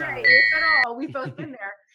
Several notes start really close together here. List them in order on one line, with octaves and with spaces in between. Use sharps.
B6 A#6 C#7